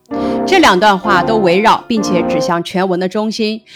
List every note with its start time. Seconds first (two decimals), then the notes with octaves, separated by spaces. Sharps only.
0.11 C2 C3 A#3 D4
1.04 D2 D3 F3 C4 F4
1.96 A#1 A#2 F3 D4
2.20 C4